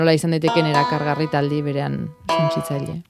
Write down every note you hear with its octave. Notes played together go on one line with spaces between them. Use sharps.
A#3
B3
E3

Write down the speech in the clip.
nola izan daiteken erakargarri taldi berean suntsitzaile.